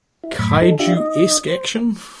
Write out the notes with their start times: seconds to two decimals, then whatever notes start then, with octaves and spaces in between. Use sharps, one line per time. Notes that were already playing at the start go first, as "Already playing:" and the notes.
0.24 E4
0.39 F#2 A2 B5
0.61 D#4 A4
0.79 D4 F4 G4 E5
0.97 D#4 D#5
1.48 C5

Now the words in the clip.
kaiju esque action